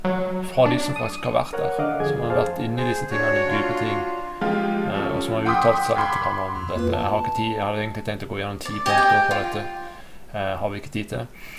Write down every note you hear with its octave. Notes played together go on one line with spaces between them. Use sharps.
F#3
D4
D#6
A#4 C#5 F#5
D3 D#5 F5 F#5 D6
F2 G#4 G#6
G#4 C5 F5 A5
G#4 C5
D4 F#4 C#5
F4
F3 G#3 F4 G4
F3 C#4 A4
F#5 G5 C6 D6 D#6 B6
B5 C6 D6 G#6 B6
F2
A#3 F4 B4
A5
D5
G4 D5 D#5 G#5
G5
F4 G5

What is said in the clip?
fra de som faktisk har vært der. Som har vært inni disse tingene, i dype ting. Eh, og som har uttalt seg litt om dette. Jeg har ikke tid, jeg hadde egentlig tenkt å gå gjennom ti punkter på dette. Eh, har vi ikke tid til.